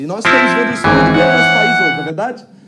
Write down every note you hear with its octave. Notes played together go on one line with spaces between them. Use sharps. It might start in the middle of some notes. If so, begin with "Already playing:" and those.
F3 C4 E4
G#1 E3 C4 C#4 G#4
E4 C5 C#5 F#5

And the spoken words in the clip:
E nós estamos vendo isso muito bem no nosso país hoje, não é verdade?